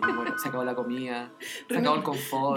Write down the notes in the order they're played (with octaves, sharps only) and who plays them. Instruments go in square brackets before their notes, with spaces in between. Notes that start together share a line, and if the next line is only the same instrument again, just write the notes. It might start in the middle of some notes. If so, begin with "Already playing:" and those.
[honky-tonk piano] C6 D#6 F#6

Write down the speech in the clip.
muero. Se acabó la comida, se René- acabó el confort.